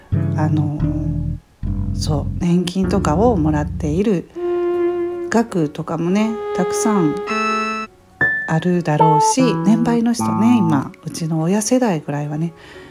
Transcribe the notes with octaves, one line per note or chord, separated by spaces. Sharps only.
G2 C#3 E3
E1 D#3 D4
F1 G2
F3
C2 F2 A#2 D3 F3 F#3
F4
G#4
A3 E6
A6
A4
E3
A2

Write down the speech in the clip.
あのそう年金とかをもらっている額とかもねたくさんあるだろうし年配の人ね今うちの親世代ぐらいはね